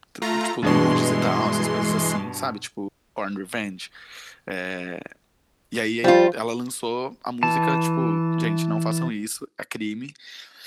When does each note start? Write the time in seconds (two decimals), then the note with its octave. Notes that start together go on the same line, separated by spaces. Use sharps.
0.22 A3 F4 A#5
0.62 G2 B2 E3 G#3 C6
6.04 F3 G3 F4
7.43 E3 A5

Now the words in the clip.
tipo nudes e tal, essas coisas assim, sabe? Tipo, porn revenge. E aí aí ela lançou a música, tipo, gente, não façam isso, é crime.